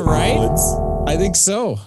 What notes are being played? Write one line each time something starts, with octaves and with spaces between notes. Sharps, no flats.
E1 D2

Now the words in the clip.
in the right? woods. I think so.